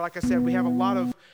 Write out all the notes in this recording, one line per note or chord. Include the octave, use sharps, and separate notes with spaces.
B3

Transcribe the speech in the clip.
Like I said, we have a lot of